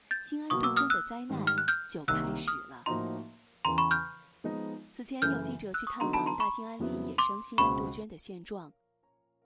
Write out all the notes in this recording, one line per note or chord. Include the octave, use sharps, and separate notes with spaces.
G6 A6
B2 F#3 A#3 C#6 D#6
D6 E6
D#6 F6
E6 F#6
G#2 D#3 G3
F6
F#6
F6 G6
C2 C3 D#3 G3 A#3 E6 F#6
D#6 F6
A2 F3 A#3 D#4 F#4 A#5 C6
E2 C#3 E3 A#5 C6
B5 C#6
F6 G6
F3 G#3 B3 D#4
F#2 C#3 E3 A3 F6 G6
E6 F#6
C#6 D#6
D3 F#3 B3 D#4 A#5 C6
A5 B5
A#5 C6
B5 C#6
F2 C#3 F#3 B3 E4
C6 D6
C#2 B2 G#3 C4 B5 C#6